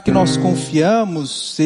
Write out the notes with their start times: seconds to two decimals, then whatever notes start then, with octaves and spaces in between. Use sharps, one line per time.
0.08 C3
0.11 E3
0.14 D#3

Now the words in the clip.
que nós confiamos